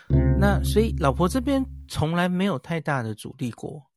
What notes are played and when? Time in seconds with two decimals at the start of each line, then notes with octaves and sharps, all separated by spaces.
0.10 C#2 C3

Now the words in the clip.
那所以老婆这边从来没有太大的阻力过，